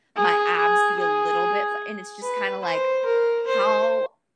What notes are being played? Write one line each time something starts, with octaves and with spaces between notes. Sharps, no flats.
G#4
G#4
G#4
B4
C5
A#4
C5